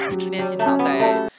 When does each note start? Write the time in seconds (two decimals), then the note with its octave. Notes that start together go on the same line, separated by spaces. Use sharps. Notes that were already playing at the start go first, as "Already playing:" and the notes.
Already playing: C#4 G4
0.11 F#3
0.39 G3 C#5
0.59 A3
0.66 C#4
0.79 B3
0.93 G4
1.00 A3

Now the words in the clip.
织田信长在